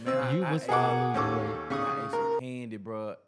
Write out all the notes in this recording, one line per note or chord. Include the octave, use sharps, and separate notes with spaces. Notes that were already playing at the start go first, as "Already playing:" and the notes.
C4 E6
G#4 A#4 F#5 D6
D#2 C#4 A4 D6
C#3 C#6 D#6
A#4